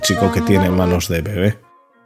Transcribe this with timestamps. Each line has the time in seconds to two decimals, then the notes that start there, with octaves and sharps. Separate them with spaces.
0.02 D#5
0.16 A#3
0.38 A#3
0.54 D4
0.66 F#2
0.78 A3